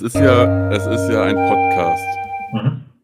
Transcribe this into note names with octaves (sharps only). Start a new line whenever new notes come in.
G2 C#4 A#4 D#5
G5